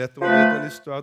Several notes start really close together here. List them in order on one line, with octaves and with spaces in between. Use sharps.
F3 B4 A3